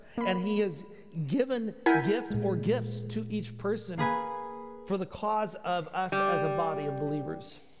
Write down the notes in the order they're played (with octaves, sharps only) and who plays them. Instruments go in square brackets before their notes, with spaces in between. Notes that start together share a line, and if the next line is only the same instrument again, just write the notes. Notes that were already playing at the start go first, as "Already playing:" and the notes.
[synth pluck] A#3 B5
E4 A#4 F#5 G#5 G6 B6
[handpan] A#2 G#3
[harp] A#3 G#4 B4 G#5
[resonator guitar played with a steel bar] G3